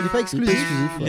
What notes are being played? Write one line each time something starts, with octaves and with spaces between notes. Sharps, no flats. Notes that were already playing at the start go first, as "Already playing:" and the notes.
Already playing: F#3
E3